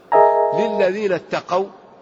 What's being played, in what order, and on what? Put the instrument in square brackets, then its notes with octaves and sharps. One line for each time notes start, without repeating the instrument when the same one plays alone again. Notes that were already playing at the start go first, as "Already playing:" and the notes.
[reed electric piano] G#4 A#4 D#5 E5 G#5 A#5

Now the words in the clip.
للذين اتقوا